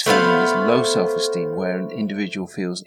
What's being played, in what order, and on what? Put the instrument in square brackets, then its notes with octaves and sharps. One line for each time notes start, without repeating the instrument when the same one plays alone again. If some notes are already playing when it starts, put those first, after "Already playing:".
[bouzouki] A3 B3 C5 F5